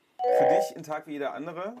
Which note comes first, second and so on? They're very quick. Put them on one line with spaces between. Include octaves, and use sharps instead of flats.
F#5 B4 C#5 D#5 G5